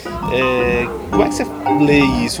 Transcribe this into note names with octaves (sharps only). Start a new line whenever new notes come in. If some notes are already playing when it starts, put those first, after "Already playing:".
F4 A4 C5
A#5 D6
C6 D#6
F4 A4 C5
D4 G4 C5 A#5 D6
D4 G4 C5 G5 A#5
A#5 D6